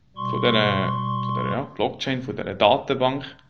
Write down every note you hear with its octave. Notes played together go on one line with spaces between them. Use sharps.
B2 G3 C6 C#6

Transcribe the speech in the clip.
von dieser, von dieser ja, Blockchain, von dieser Datenbank